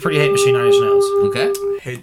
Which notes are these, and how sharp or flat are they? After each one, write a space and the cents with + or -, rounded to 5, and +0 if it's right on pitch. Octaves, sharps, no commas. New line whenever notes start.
G4 +30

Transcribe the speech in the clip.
Pretty Hate Machine Nine Inch Nails. Okay. I hate